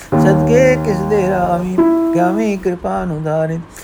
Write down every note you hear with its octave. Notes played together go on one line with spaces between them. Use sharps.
D#2
E4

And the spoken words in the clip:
ਸਦਕੇ ਕਿਸ ਦੇ ਰਾਵੀ ਕਾਵੀਂ ਕਿਰਪਾ ਨੂੰ ਧਾਰੇ।